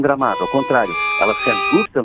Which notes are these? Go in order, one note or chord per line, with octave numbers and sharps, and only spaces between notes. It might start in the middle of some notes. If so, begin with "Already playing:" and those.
B4
G#4 D6
G4 D#6